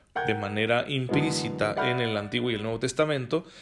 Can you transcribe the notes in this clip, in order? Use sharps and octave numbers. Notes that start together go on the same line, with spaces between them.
A#4 F#5 G5 G6 G#6
F#2 D3 E3 F#3 G#3 B3
D5 E5 F#5 B5 F6 G6